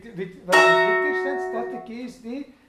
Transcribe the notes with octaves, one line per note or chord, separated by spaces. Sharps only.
F#4 E5 A#5